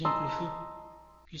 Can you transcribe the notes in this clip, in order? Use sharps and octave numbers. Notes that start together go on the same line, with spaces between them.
D#5 A5 A#5 C6 D#6 E6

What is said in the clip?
donc le feu, qu'ils